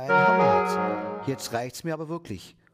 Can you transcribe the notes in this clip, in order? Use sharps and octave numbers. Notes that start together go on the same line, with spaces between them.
F#3 A#4
F#3
G#4
F#3
G#2